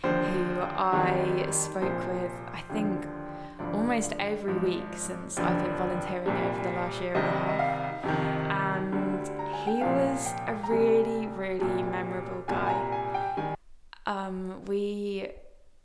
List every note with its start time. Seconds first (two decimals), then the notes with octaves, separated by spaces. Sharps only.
0.04 D#2 D3 F3 C5
0.92 F2 D#3 G3
1.81 C2 A#2 F3 C5
2.70 D#2 D3 F3
3.59 G#1 G2 D3 F3 D5
4.48 G#1 G#2 F3
5.37 F1 D#2 D3 F3 D5
6.26 C2 A#2 G3
7.15 C2 C3 D#3 G3 D#5
7.49 D#5
7.59 F5
8.03 F2 C3 D#3
8.92 D2 D3 G3
9.39 A#5
9.53 G#5
9.67 G5
9.81 C2 A#2 F3 F5
10.26 G5
10.63 A#5
10.70 C2 C3 G3 G#5
11.59 C2 A#2 G3
12.48 C2 A#2 G3 G#5
12.66 G#5
12.70 A#5
12.92 G#5
13.14 G5
13.37 D#3 G3 G#5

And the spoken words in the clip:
who I spoke with, I think, almost every week since I've been volunteering over the last year and a half. And he was a really, really memorable guy. Um, we